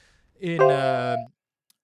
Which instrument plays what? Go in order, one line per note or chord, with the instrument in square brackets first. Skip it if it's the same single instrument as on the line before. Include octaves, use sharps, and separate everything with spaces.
[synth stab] G4 C5 [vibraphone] E5 F5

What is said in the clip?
in eh,